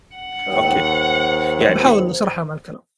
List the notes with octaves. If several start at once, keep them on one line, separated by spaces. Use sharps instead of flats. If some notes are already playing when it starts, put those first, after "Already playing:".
F#5
D#2 G5
C5